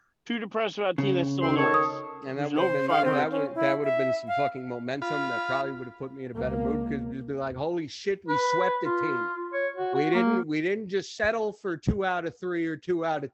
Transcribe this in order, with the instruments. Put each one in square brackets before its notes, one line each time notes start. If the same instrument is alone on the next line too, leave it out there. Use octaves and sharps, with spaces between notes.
[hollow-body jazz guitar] C#3
[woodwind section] D2 C4 C6
D#3 A4 C#5
[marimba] D#6
[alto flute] C5
F5
C4
C#4
E4
E5
F5
[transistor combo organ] F4 B5
[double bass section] C#2 A#3
[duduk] B4
F4
C#5
F#4
F#4
A#3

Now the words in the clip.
too depressed about a team that's still in the race. And that would have been that would that would have been some fucking momentum that probably would have put me in a better mood because it'd be like, holy shit, we swept the team. We didn't we didn't just settle for two out of three or two out of